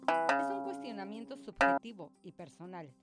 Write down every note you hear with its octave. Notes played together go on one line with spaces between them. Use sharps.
E3
C#3
C#3